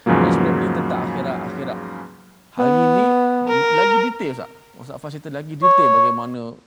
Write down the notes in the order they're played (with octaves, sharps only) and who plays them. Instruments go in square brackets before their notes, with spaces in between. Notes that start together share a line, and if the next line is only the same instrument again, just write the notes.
[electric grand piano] E2 G#2 C#3 F3 F#3 A#3
[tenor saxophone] B3
[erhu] A#4
[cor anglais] C#5